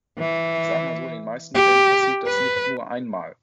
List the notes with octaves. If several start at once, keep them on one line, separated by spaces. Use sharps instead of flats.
E3
G4
B4